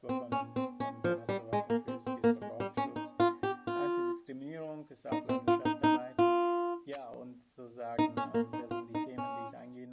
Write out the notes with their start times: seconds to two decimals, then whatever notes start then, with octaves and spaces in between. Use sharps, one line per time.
0.09 C4
0.32 C#4
0.56 C4
0.80 C#4
1.04 F3
1.29 G3
1.53 G#3
1.70 A#3
1.88 C4
2.07 C4
2.24 A#3
2.42 G#3
2.60 G3
2.77 C#4
2.96 D#4
3.20 F4
3.43 G4
3.67 F4
5.12 D#4
5.29 C4
5.48 F4
5.65 D#4
5.83 D#4
6.19 F4
7.99 D#4
8.17 C#4
8.34 A#3
8.53 D#4
8.71 F4
8.95 D#4
9.18 C#4